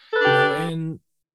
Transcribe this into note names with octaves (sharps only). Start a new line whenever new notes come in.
D4 G4 A4 B4